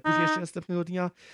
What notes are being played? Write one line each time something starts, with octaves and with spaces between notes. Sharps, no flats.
D#4